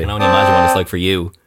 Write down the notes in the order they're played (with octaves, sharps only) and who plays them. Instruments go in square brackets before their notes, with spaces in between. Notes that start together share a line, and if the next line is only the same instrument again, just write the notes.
[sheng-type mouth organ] C4 D5 G5 A5 D#6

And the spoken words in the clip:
can only imagine what it's like for you.